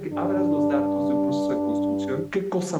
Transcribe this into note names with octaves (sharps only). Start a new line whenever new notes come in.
G2 D4